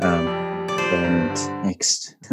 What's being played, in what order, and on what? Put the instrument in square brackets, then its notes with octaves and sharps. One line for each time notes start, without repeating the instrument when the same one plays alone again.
[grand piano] G3 [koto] D5
[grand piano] F2
G3
[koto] D5
[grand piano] F3 [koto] C5
[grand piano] G2
D3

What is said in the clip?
Um, and next.